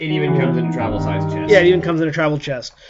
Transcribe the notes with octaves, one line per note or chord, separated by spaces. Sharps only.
F#3
E3
B3
D#4
G2
D#3
G3
D#4
E2
G3